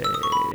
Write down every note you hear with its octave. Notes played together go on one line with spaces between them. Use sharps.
E6
D#6
C#6
B5